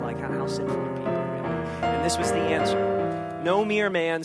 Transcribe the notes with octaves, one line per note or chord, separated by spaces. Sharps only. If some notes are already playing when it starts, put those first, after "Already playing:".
Already playing: E2 C#3 G3 A#3
E2 C#3 G3 A#3
C3 F3 G#3 C#5
C3 F3 G#3 E5
E2 E3 A#3
E2 E3 A#3 F5
G#2 G3 A#3
G#2 G3 A#3 F5
E3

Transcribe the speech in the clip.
like, how, how sinful are people really? And this was the answer: No mere man